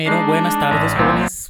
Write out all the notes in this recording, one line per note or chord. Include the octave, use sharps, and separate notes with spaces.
G#3 D4 D#4 C7
A1
C2 A#2 C4